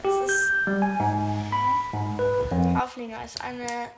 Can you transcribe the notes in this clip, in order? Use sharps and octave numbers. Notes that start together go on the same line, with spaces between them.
G4
G6
G3
G#5
G#2
B5
G#2
B4
F2